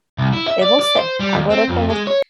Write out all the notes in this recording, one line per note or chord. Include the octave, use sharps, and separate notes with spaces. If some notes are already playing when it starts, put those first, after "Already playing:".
C2
E4
E5
D5
D5
C5
G3
D#2
C4
F2
G#3
C#5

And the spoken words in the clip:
É você. Agora é com você.